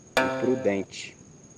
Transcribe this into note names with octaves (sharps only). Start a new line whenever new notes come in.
C3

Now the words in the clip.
e prudente.